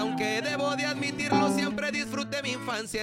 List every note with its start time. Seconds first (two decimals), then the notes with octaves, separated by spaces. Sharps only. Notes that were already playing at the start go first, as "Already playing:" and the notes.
Already playing: C3 G5
1.32 C#3 G3 C4 G#5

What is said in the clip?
Aunque debo de admitirlo, siempre disfruté mi infancia.